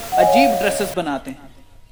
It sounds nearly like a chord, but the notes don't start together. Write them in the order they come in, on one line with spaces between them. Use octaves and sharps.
F#5 D#5 G#5 C#5 F5